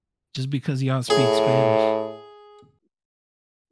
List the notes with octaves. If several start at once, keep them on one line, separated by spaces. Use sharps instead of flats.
A2 G#4